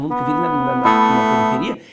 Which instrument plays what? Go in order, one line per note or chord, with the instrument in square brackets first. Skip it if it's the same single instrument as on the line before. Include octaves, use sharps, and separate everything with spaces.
[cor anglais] B3
[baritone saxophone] A3 [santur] E4 D#6